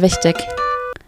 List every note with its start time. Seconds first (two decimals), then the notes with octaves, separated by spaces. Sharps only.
0.12 B4 F5
0.35 F5
0.46 B4
0.57 D5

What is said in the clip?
wichtig?